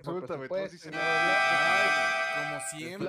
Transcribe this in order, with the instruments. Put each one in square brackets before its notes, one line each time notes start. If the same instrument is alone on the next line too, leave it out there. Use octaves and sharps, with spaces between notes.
[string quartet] E5 F#5 G5 D6 D#6